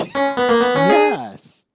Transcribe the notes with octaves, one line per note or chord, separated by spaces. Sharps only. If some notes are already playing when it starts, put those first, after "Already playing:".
C#4
B3
A#3
B3
C#4
G#4